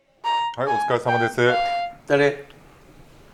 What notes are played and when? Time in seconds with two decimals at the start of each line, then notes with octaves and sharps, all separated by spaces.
0.25 A#5
0.67 G#5
1.08 G5
1.50 F5